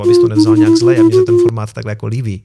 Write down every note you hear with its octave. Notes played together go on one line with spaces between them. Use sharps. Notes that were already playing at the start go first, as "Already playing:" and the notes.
F4
D#4
E4
D#4
E4
F4
E4
F#4
F4